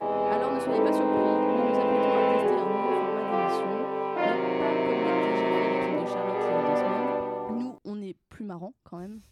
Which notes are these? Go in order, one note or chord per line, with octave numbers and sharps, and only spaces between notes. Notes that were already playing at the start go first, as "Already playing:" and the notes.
Already playing: E2 C3 E3 G#3
A2 E3 G#3 C4 D#4 G4 A4
F#4 G#4
D#4 F4
D#4 F4
G4 A4
F2 D3 G3 F#4 G#4
F#4 G#4
F4 G4
C3 D#3 F#3 D#4 F4
E4
D#4 F4
E4 F#4
B2 G3 B3 D4
G#4 A#4
C5 D5